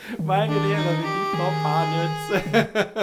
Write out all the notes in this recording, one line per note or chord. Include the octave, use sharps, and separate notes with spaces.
D#3
D4
D#4
G4
D#3 G#4
D3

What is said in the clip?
Meine Lehrerin, die Frau Panitz.